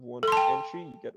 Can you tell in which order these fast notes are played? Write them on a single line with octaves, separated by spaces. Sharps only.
A4 C6 A5 G5